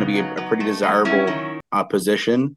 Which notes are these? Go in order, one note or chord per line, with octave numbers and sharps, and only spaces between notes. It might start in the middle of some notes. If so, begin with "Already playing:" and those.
Already playing: C#3 B3 D#4
F#3
F#3
A3
F#3
F#3 C#4 E4
D#3